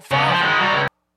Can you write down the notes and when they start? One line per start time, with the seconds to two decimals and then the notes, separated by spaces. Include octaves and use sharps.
0.11 C#3 B3
0.28 F3
0.42 D#3 G#3
0.59 F#3 G3
0.72 C#2